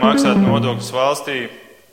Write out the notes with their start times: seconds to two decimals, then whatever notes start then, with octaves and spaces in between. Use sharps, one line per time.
0.03 A3
0.14 C#4
0.25 G#3
0.36 G3
0.47 A#2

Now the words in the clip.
maksāt nodokļus valstī,